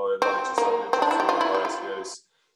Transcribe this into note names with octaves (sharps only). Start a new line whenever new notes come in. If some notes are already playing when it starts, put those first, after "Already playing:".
C4
A#3
C4
D4
E4
G4
F4
E4
G4
F4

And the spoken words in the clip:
e, da li će sad Richardson, Tobias Harris